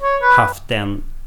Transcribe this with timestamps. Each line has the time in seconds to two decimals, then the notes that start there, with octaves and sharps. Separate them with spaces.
0.02 C#5
0.22 B4